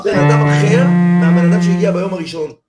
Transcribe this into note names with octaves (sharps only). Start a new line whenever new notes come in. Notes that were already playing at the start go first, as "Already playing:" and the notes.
D3
F3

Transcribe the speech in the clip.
בן אדם אחר מהבן אדם שהגיע ביום הראשון.